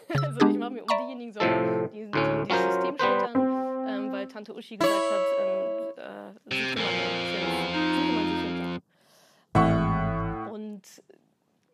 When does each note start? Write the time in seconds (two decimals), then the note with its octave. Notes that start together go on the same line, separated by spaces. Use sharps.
0.15 C#3 E6
0.40 G#3 B3 D4 G4 G#4
0.88 D5 E5 A#5 B5 C#6
1.40 A2 C3 F3 A4
2.13 D2 A2 C#4
2.50 F#3 C#4 F4 A#4 C5
2.99 G3 B3 B4 C5
3.35 C4
4.81 E4 C#5
6.51 C3
6.77 F2 A#2 F3
7.41 E2
7.74 D#4
9.55 G#1 A2 E3 C4 E5 F#5 C#6